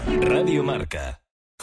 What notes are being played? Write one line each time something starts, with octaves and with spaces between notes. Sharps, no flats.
D3 A3 F#4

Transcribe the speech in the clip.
Radio Marca.